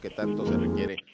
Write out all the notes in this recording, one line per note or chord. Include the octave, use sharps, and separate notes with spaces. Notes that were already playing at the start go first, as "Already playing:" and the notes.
D#3 G#3
G#3
F2 A#3
G#3